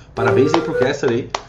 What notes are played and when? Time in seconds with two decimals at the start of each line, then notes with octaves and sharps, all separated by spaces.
0.18 G4
0.44 A#4
0.72 B4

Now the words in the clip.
Parabéns aí pro Kessler aí.